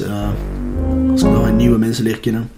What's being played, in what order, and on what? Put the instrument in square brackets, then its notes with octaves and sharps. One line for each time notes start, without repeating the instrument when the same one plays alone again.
[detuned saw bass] G1
[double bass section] D#2 C4
[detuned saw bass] G1 [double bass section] G#2 [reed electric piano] F3 G#3 C#5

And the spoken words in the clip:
Uh, als ik nog een nieuwe mensen leer kennen.